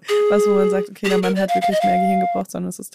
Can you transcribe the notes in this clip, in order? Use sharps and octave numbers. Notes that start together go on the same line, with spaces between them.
G#4
G4
G#4
A#4
D5
F5
F5
D#5
F5